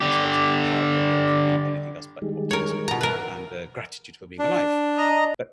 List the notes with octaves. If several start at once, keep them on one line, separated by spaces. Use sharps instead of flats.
D3 G4
D#3 G3 G#3
A#4 C#5
B2 F4 A#5
A#4 B4 E5
D4
D#5 A#5